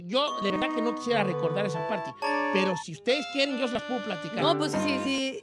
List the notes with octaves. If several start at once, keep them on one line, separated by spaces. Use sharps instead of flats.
B3 D#5 C#6
D#4
D3 B4
E4 A5
D4 G#4 C#5 D5 A5 A#5 A6
F5 E6
D4
D3 G4
G2 D#4 F4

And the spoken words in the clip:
Yo, de verdad que no quisiera recordar esa parte, pero si ustedes quieren, yo se las puedo platicar. No, pues sí, sí, sí.